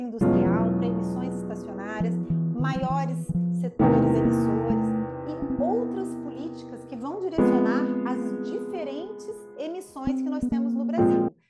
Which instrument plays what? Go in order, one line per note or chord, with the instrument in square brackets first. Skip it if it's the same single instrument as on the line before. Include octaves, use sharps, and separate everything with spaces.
[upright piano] E2 B2 G#3 C#4 F4 [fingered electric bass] G3
[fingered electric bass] F#3
F3
F#3
F3
E3
D#3
F#3
F3
E3
E3
F3
[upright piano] E2 C3 D#3 [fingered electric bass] A3
[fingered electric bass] A#3
A3
C#4
C4
B3
[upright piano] F3 G#3 B3 [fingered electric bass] C4
[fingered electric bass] C4
B3
A#3
[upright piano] A#2 F3 G#3 C4 F4